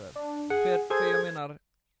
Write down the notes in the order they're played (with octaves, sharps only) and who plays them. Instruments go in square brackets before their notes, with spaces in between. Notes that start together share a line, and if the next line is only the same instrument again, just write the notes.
[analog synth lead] D4
[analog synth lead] G#4 [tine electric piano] F#5
[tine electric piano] G#4 A4 C5 [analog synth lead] G#6